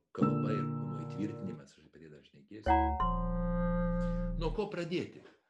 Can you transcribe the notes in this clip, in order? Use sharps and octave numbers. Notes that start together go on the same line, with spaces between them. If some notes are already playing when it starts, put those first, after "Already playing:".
A#2 D3 A#4 E6
D2 E4 C#5 F#5 A#5
D#1 F3 C6